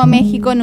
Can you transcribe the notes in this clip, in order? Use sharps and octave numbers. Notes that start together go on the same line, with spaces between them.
D#3
A#3
G#3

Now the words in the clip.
a México en